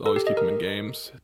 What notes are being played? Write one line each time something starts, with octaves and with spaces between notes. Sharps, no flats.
A4
G4
D#5
A#4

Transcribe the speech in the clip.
Always keep them in games.